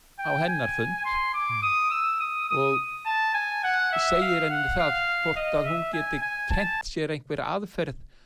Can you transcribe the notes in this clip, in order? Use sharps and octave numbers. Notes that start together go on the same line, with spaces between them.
G5
G#5
C6
D6
D#6
E6
D#6
D#6
A5
G#5
F#5
E5
F5
F#5
F5
D#5
E5
G#5
G#5
A5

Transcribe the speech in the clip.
á hennar fund Mm. og segir henni það hvort að hún geti kent sér einhver aðferð